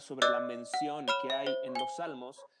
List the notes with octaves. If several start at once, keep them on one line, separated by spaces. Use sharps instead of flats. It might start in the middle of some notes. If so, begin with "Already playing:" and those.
D5 D#5 D6 E6 F#6 A6
F#5
C#5 B5 F6 E7
E5
C5
G#5 G7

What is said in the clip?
sobre la mención que hay en los salmos